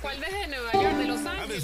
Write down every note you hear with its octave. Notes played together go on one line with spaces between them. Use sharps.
G4
E4
D4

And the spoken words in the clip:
¿cuál desde Nueva York? De Los Ah, Ángeles.